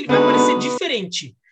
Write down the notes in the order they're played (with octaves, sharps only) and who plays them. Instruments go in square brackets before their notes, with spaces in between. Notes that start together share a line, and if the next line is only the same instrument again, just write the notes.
[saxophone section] D3 G#3 D#4 F#4 B4 [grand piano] B3
[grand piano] B3